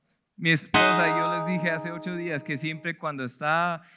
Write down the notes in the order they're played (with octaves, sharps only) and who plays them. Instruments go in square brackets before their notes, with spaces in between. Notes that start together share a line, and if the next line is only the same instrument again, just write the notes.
[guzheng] D#4 G#4 D#5 E5 F#5 C6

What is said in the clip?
Mi esposa, yo les dije hace ocho días que siempre cuando está